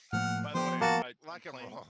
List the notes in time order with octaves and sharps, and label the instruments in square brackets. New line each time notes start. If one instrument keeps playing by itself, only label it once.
[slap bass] A2 F3 A#3 [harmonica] F#5 F6
[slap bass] F3 B3 [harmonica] G4 C5
[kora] A#3 [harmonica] F#4 A5